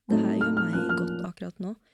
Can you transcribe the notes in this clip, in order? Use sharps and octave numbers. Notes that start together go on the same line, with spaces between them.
A2 F#3 A3 C4 D#4
F6
F6
F#2 F3 A#3 F#6
F6